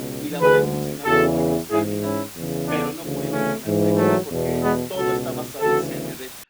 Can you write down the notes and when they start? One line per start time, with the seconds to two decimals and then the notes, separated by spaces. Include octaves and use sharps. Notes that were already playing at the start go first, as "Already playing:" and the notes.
Already playing: C#2 B2
0.40 D2 D3 G#4 B4
1.05 E2 C#3 E3 F#4 A4
1.70 G#2 E3 E4 G#4
2.03 C#4 E4
2.36 E2 C#3 E3
2.67 B3 D4
3.00 D2 C#3 E3
3.33 A3 C#4
3.66 G#2 E3
3.97 F#3 A3
4.31 E2 B2
4.62 G#3 B3
4.95 C#2 B2 F#4 A4
5.60 D2 C#3 E3 F#4 A4